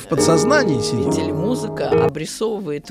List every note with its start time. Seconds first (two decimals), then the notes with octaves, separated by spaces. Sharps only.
0.18 G2 D#3 G3 A#3 D#4 G#4
1.05 F#2 D#3 G#3 C#4 F4
1.91 A2 E3 G#4 A#4